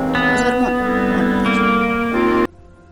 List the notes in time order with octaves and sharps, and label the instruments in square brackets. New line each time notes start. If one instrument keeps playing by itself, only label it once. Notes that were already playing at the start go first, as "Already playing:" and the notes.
Already playing: [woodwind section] D#2 C#3 E3 G#3 C4
[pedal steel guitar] B3
[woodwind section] D3 G3 C4 E4
[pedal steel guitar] A#3
[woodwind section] D#2 D#3 G#3 C4 F4